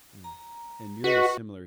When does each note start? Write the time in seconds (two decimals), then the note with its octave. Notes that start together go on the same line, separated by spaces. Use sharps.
0.24 A#5
1.04 F#4 B4 D#5 F#5